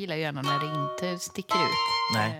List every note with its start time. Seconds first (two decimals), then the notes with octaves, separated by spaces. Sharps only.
0.44 F#4 D#5 F6
1.51 E4 A4 E5 C6
1.72 A#4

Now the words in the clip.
gillar ju gärna när det inte sticker ut. Nej.